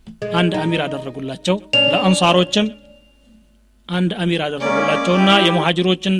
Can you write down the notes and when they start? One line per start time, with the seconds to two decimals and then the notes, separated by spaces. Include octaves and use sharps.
0.22 G#3
0.54 D#4
1.73 C#4 D4 F7
4.60 G#3 A#3 C#4 D5
5.15 E4 G4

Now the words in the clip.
አንድ አሚር አደረጉላቸው። ለአንሳሮችም አንድ አሚር አደረጉላቸውና የሙሃጅሮችን